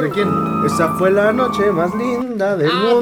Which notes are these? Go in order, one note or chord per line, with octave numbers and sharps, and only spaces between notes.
E6
G2 E3 A3 C#4 D#6
E6
D#6
D#6
D6
D#2 D#3 G#3 C#6
D6
C#6
C6
D6
C#6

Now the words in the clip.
¿De quién? Esa fue la noche más linda del Ah, mundo.